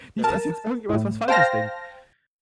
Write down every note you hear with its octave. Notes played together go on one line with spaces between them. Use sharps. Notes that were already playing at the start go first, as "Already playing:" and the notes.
A#4 A5
A2
C5 F5 G5 A5 F6 A#6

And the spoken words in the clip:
Nicht, dass Rest jetzt irgendjemand was Falsches denkt.